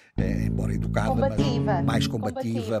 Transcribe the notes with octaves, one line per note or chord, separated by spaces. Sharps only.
A1
F1 C#3 G#3 A3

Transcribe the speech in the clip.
eh, embora educada, Combativa. mas mais combativa, Combativa.